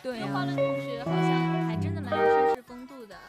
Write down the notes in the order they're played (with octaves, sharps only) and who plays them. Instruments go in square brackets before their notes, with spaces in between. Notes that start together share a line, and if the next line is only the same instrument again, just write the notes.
[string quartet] C#3
[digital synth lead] C#5
[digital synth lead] E3 [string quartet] E4 F#4
[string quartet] G2
[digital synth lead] D#4 [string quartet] G4 A#4